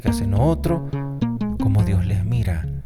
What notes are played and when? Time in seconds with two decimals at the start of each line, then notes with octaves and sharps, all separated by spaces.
0.07 C#2 A#3
0.37 C#2
0.65 C#3
0.93 C#3
1.21 A#2 A#3
1.41 G#3
1.49 C2
1.60 C4
1.78 C2 F3
2.07 A#2
2.35 C#2
2.63 C#3